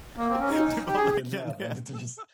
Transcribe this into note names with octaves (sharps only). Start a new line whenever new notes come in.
A#3
C4
C#4
D#4
G4
G#4